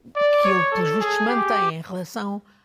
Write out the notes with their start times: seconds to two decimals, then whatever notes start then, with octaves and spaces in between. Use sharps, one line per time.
0.16 D5
0.44 C#5
0.72 A4
1.01 G#4
1.28 G4